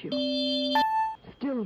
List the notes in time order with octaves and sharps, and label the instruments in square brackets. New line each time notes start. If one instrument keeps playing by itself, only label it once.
[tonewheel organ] C4 D5
[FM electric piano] A5